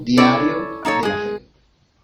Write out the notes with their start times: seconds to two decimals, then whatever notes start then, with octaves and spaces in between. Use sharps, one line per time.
0.17 C#4 E4 A4 C#5 D5
0.85 A#3 D#4 A4 C#5
1.03 G#3 G#4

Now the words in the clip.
diario de la fe.